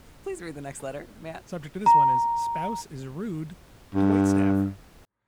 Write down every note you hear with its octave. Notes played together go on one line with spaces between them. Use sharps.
A#5
G2